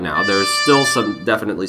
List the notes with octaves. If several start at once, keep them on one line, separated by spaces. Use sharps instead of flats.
D5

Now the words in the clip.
now, there's still some definitely